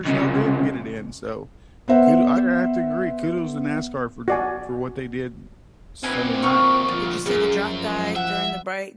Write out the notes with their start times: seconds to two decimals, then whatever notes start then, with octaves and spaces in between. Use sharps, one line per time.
0.05 C2 C#3
1.88 B3 C5 E5 F#5
4.28 F#4 D5 G#5
6.03 D2 A#2 C4 B4 G#5
6.42 F4 A#5 C#6
6.88 F3 F4
7.26 C#2 F#2 G#4
7.70 F3
8.16 E5 F#5